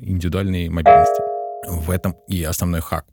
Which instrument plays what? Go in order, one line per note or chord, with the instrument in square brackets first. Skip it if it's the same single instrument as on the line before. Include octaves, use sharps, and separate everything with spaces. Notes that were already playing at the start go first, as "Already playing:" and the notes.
[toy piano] G#4 A#4 D5 E5 F5